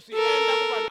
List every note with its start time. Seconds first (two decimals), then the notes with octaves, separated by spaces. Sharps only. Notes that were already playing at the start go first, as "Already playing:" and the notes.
0.14 A4 A#4